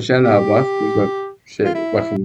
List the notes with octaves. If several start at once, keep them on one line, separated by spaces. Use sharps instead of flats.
G4
F4
E4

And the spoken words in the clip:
Cenab-ı Hak burada şey bakın